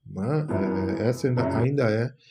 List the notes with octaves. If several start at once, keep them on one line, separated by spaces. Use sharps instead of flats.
F#2 E3 B3
F#2 C#3 F#3 C#4 E4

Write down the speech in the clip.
Né? É, essa ainda, ainda, é